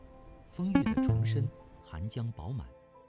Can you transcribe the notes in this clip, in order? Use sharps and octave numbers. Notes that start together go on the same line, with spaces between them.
C#4
A3
C4
A2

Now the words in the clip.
丰腴的虫身含浆饱满，